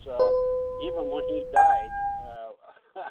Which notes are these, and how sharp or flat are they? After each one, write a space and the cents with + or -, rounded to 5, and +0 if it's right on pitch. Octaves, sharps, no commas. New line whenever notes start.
B4 +45
G5 +40